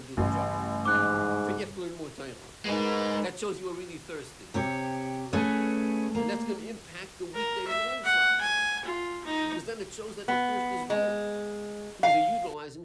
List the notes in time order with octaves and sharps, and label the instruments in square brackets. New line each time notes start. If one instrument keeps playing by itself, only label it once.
[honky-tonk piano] A1 [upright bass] G2 C#3
[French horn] G#2 [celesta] D6 F#6
[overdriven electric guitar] G#3 D#4 [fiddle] A#4 B4
[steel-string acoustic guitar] C3 G4 C#5
A3 C#4 G#4 B4
A#3
[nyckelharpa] A#4
E5
F#5
G#5
F4
D#4
[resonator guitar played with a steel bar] B3
G#3
F5